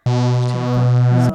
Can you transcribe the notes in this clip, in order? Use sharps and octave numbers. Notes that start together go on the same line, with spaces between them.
B2